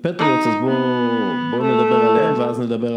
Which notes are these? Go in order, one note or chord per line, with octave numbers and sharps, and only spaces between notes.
D#4
B3
A3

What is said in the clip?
פטריוטס, אז בואו נדבר עליהם ואז נדבר